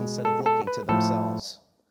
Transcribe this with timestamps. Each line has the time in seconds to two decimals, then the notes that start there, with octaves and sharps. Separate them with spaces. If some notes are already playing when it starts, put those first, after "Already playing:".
Already playing: B2 G#3
0.25 A4
0.46 A4
0.67 B4
0.89 A2 F3 A3 A4